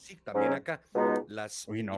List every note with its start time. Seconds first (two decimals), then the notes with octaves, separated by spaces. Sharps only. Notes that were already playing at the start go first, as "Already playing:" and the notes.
0.31 G#2 F#3 C#4
0.94 C#2 B2 G#3 B3 D#4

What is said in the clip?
Sí, también acá. Las